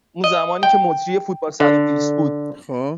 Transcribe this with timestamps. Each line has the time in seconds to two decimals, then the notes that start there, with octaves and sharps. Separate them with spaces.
0.24 D#5
0.63 G5
1.60 D3